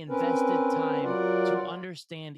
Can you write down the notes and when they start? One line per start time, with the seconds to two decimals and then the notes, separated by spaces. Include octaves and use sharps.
0.09 C4 C#4 A#4 B4
1.04 F#3 F4 A#4 D5 F#5